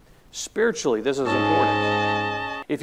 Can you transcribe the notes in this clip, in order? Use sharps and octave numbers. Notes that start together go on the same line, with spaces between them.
G#2 C#4 G#4 A4 D#5 A5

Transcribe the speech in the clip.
Spiritually, this is important. If